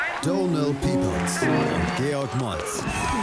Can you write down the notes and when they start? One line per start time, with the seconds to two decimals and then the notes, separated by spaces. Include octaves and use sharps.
0.22 F#3 C#4
0.53 C#3
0.82 F#3 C#4
1.11 F2
1.42 C3 D#3 A#3
1.71 F2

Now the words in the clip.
Donald Peoples und Georg Moltz